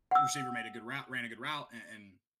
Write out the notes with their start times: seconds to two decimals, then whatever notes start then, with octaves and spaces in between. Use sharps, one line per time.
0.11 F#5 E6